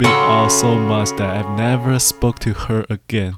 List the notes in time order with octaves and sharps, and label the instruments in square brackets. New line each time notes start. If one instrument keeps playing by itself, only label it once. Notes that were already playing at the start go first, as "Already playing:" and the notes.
[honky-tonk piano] C#3 [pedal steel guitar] C#4 F#4 [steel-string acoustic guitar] A4 G5 [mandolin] F#5 C6 E6